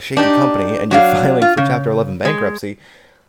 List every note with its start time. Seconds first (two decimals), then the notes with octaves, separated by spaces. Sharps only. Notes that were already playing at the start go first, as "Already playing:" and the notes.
0.17 D4 D#4 G4
0.91 F#3 D4 F5
1.42 F4
1.57 C#3
2.25 G#3